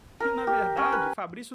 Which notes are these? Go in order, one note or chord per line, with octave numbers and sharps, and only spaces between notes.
A#4
G4
C#4
B4